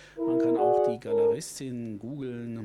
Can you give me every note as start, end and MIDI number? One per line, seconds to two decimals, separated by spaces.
0.19 0.57 64
0.19 0.57 70
0.58 0.90 66
0.58 0.90 68
0.58 0.90 74
0.58 0.90 78
1.07 1.31 61
1.07 1.31 69
1.07 1.31 70